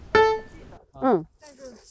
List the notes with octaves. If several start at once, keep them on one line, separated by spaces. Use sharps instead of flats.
A4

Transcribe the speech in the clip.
嗯，